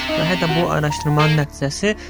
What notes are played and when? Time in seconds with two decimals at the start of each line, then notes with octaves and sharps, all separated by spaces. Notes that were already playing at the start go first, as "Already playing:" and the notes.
Already playing: C3
0.09 D#4 D#5
0.49 F#4 F#5
0.90 A#5
0.99 A5
1.09 F#5
1.17 A#3 A4 A5